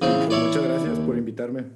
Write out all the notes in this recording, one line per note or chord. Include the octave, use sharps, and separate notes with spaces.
C#3 E3 C4
E4 C#5 D5
D#2